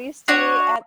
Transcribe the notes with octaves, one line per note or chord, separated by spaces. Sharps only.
D4 F#4 C#5